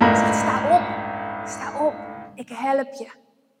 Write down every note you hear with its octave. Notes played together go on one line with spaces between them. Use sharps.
G1 C#2 A2 A#4 B5